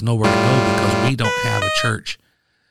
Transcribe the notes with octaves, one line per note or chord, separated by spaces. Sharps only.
A2 G3 F4
B4
D#5